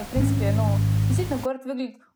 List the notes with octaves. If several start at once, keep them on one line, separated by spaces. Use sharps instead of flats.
G#1 C#4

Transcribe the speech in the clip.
И, в принципе, ну, действительно, город выглядит